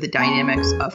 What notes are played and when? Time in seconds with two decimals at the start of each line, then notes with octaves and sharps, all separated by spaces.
0.19 B3 G#5 A5 C6 C#6
0.37 C#4
0.56 E2 G#4 G#6